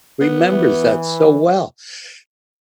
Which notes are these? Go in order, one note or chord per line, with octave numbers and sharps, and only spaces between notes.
B3
E3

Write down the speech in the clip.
remembers that so well.